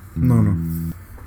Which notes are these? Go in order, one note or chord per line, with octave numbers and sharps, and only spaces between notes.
E2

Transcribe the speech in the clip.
No, no.